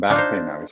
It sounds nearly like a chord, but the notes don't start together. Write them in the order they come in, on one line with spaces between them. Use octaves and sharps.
D4 F4 D#4 C5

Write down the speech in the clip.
back pain I was